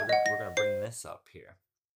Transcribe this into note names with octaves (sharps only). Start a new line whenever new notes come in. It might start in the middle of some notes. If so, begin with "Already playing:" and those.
Already playing: G#6
D#5 F#5
A#6
C5 C7